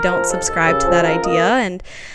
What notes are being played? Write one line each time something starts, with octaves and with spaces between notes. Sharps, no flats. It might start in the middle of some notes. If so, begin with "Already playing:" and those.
Already playing: A#4
F3
D#2 A4
D#2
C#3
F3
C#2 A#4
A#3 D#5